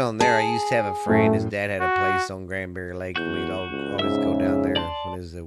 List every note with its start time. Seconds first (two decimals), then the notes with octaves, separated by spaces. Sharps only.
0.20 G#4 A5
1.08 F#2 A2 A3
1.81 F#4
3.16 E2 F#4 G6
3.70 C#2
3.99 G#2 C#3 C#4 E5 E6
4.76 D5 A5 C6